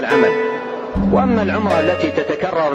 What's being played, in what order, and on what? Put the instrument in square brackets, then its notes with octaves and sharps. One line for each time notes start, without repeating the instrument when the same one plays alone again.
[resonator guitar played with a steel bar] B3 A4 B4
[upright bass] F#2 G3
[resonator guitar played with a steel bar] A4 C#5 D#5